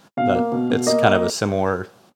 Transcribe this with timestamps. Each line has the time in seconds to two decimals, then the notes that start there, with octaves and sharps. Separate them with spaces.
0.17 B2 F5
0.35 A#3
0.52 B2
0.70 B2
0.87 A#3 D#5
1.04 A#3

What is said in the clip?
that. It's kind of a similar,